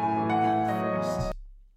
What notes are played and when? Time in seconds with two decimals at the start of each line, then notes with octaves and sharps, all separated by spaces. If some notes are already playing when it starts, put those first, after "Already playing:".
Already playing: F#2 A2 G#5
0.17 E3
0.30 F#5
0.43 A2
0.68 F#3 D#5
0.94 E2
1.08 D#5